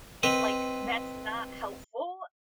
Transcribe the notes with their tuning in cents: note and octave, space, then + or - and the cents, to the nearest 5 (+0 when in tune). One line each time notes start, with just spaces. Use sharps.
C4 +0 B4 +0 D#5 +0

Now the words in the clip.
and like, that's not helpful